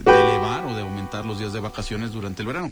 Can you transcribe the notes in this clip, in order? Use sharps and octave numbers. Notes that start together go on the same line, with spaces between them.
F#4 G4 B4 G5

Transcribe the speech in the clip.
de, elevar o de aumentar los días de vacaciones durante el verano,